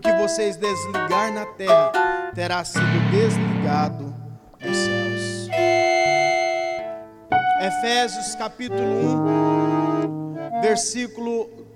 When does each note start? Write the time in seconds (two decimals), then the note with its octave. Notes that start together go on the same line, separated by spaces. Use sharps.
0.05 E4
0.64 C5
0.94 D#4 F#4 C#5
1.10 A4 C5 C6
1.67 G#4 E5 D6 D#6
1.94 F4 F#4 A5
2.76 F#2 A#2 D#3 A3 F#6
4.64 A#2 G3 D5
5.53 F4 B4 E5 F#5 C7
7.32 F#5
8.69 G3 G4
8.99 D#3
9.24 D#4 E4 G#4
10.33 D3 E4
10.51 A#3 F5